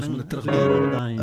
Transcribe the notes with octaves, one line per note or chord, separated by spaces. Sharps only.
C#3 G#3 C#4 C#5
B4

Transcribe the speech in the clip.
ons moet dit Dit lê terugbring. nog daar, ja.